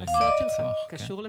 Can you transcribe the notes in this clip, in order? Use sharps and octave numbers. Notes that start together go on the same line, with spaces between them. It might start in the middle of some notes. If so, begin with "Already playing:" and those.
F5
D6
D5
D#5